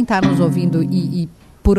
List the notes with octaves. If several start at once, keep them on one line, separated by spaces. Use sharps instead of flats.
C#3 F#3 C4 C#4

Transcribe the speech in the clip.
está nos ouvindo e, e por